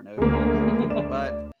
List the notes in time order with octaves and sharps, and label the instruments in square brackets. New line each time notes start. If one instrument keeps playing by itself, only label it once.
[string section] D2 [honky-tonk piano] G#3 A#3
[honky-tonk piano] D5 E7